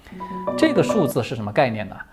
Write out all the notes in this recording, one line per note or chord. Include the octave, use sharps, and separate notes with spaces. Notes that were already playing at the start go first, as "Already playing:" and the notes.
F#3
B5
F#3
B2 D5
B2 D5
B4
B2
D5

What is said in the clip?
这个数字是什么概念呢？